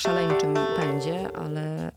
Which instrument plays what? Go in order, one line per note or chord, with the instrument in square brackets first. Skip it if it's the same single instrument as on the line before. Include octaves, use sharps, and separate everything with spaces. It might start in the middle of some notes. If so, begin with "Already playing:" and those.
[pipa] A3 [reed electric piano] G4
[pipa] D3 [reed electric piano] G4
[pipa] A3 [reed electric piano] A4
[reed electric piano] A#4
[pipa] D3
[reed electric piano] C#5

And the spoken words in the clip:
szaleńczym pędzie, ale,